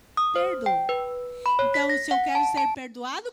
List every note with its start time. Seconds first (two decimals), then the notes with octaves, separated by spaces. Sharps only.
0.17 D#6
0.36 C5
0.66 G5
0.89 B4
1.46 B5
1.59 C#5
1.74 B6
1.89 A#6
2.11 F#5
2.35 A5
2.58 A5